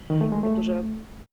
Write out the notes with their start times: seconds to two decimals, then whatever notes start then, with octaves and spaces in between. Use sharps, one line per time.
0.10 D#3
0.21 A3
0.32 G#3
0.43 A3